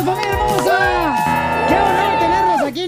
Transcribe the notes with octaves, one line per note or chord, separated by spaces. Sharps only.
B2
B1 E2 C#4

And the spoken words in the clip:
familia hermosa! ¡Qué honor tenerlos aquí!